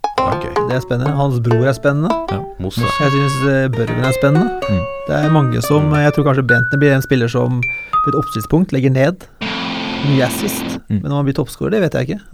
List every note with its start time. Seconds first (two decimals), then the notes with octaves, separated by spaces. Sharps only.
0.04 G#5
0.18 C4
0.32 F3
0.56 G#3
0.70 F#3
1.06 C#4
1.51 A3
2.10 E4
2.28 G4
2.80 C#5
3.73 A#4
3.87 D#3
4.04 C5
4.35 F#4
4.62 C#5
5.23 D#4
5.64 D5
5.94 D5
6.49 F#6
7.63 D7
7.93 D#6
9.42 F2 A2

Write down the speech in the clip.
Det var gøy. Det er spennende. Hans bror er spennende. Mosse. Jeg syns uh, Børven er spennende. Mm. Det er mange som Mm. Jeg tror kanskje Bentner blir en spiller som på et oppstillspunkt legger ned. Mye assist. Mm. Men om han blir toppskårer, det vet jeg ikke.